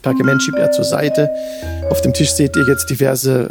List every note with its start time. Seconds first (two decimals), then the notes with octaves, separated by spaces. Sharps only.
0.06 C4
0.24 F6
0.53 D5
1.08 D#5
1.63 E2
1.82 C#5
2.54 F6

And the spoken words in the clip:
Pergament schiebt er zur Seite. Auf dem Tisch seht ihr jetzt diverse